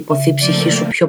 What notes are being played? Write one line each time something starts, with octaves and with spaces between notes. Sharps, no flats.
C#3 E5
F3 A3 A#3 C4 D5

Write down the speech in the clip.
ποθεί ψυχή σου πιο